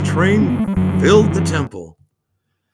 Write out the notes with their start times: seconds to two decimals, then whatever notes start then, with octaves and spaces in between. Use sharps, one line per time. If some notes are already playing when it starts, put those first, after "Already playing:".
Already playing: G2 D3 F#3
0.41 C#4
0.49 B3
0.59 A3
0.67 G3
0.77 F#2 D3 F#3
0.94 F#3
1.12 E3
1.21 D3
1.30 E3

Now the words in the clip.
train filled the temple.